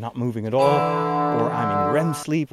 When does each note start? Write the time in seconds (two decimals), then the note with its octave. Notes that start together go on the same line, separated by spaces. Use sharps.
0.59 D3 E3 E4 D6
1.45 D3